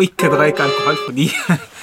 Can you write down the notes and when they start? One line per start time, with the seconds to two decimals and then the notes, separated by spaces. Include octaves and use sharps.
0.19 G3 F#4 C#5
0.55 G#4 D5 E6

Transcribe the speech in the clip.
ikke drikke alkohol, fordi